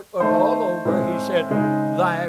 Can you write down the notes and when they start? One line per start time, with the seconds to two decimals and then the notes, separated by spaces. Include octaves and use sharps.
0.20 D#3 A3 D#4 C5
0.85 A2 G#3 C4
1.50 C#3 G#3 D#4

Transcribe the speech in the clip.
it was all over, he said, Thy